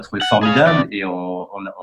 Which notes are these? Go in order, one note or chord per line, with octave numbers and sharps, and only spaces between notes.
F#5
G#4 F5
E2 D5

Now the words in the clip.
trouvé formidable, et on,